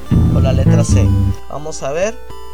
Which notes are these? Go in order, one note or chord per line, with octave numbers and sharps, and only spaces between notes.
F1 A#1 E2
A2 E3
C#2 G2